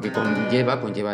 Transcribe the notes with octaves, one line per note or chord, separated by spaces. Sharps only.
C3
G#3
D4
B2